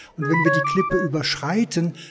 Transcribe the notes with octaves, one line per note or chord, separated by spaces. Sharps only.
G#4
B5
C#5
D6
D6
C#5